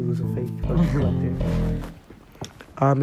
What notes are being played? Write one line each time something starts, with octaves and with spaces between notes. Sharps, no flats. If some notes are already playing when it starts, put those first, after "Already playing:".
Already playing: E3
A2
G1
F2 C3
E1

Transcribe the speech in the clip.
was a fake collector. Um,